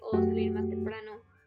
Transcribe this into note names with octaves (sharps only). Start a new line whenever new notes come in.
F#2 A3 F#4 G4